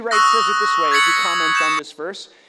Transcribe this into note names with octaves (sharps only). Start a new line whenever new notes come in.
C#6 D#6 E6 F#6 A#6
G#6 A6 B6 C#7 F#7
G6 E7